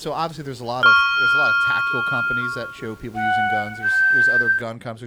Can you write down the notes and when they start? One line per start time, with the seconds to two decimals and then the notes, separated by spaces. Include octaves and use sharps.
0.83 C#6 F6
3.15 F#5
3.83 G6